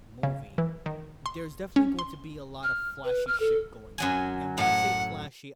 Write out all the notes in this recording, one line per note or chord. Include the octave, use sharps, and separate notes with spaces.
C#3
E3
D#3
C6
C#4
C6
F6
B4
F6
A4
F#2 F#3 G#5
A2 F#5